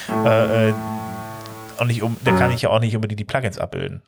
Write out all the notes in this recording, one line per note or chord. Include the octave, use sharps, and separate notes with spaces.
A2 A3
F#2 F#3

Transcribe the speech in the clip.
äh, äh auch nicht um, da kann ich ja auch nicht unbedingt die Plugins abbilden.